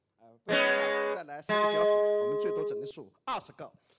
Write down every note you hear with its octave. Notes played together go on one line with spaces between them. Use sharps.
G#3 B3 C#4
G#3